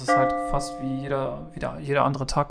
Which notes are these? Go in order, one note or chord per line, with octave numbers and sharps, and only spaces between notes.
D4 C5 F5 D6 B6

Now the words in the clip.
ist halt fast wie jeder, wie der, jeder andere Tag